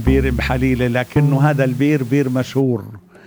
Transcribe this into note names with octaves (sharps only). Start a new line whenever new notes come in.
C#2
D3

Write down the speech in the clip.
بير ام حليله لكنه هذا البير بير مشهور